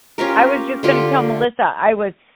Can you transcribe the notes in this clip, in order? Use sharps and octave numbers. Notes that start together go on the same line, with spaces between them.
C#4 F4 G4 A#4
D3 F4 G4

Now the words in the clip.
I was just going to tell Melissa I was